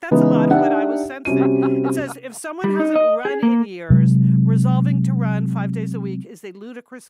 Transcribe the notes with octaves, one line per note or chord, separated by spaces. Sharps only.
C#3 E3 G#3 B3 D#4
D4 D#4 G4 E5 F#5 G5
C3 G3 C#4 F#4 D#7
G3
D#4
D#5
G#4
A#3
C3 F#3 G#3